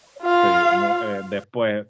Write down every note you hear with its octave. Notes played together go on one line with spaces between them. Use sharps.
F4 F5